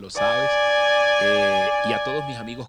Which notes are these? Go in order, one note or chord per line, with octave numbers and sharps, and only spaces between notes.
D5 G#5